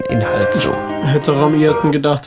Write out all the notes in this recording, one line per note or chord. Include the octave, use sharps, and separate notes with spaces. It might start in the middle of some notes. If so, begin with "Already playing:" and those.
Already playing: C5
F4
G#3 C5
G#2
G#2
G4
D#4
D#4
F3
F3
F3
G3 A#4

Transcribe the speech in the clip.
Inhalt so. Hätte auch am ehesten gedacht,